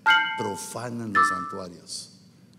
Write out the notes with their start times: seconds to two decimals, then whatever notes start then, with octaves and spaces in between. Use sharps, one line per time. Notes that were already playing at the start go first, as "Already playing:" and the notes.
0.06 A5 F6 G6 C7 C#7 F#7
1.15 D6 E6 A6